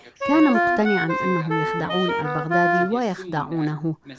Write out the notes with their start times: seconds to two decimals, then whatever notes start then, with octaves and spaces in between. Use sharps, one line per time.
0.21 C#5
0.54 F4
0.85 F#5
1.09 C5
1.50 A4
1.89 D#5
2.08 A#4
2.23 B3
2.50 F4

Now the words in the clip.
كان مقتنعا أنهم يخدعون البغدادي ويخدعونه